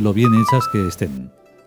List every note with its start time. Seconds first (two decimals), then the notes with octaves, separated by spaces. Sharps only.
0.25 D#6
0.37 D6
0.49 B5
0.61 E6